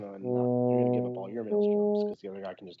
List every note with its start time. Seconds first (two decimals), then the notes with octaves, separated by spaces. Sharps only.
0.24 B2
1.51 G#3